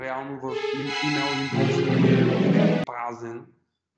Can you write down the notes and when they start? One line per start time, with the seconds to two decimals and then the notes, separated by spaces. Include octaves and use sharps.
0.46 G#4 A4
0.84 F#5 G#5 B5 E6 C7
1.49 A#2 C#3 F3 F4 G4 G#4
1.83 B2 E3 F#3 G3 A3 C4
2.46 E3 G#3 A3 B3 D4 D#4